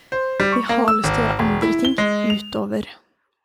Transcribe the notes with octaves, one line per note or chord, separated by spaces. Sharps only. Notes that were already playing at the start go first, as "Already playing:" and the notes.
C5
G3
C#6
A#3
E6
G#1
E1
E4
G7
G#3
F7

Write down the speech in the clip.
vi har lyst til å gjøre andre ting utover